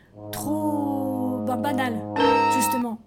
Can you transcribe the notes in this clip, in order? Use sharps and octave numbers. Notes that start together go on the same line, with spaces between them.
G#2
C#4 A#4 B4 A#5 E6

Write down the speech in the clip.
trop ben, banal, justement.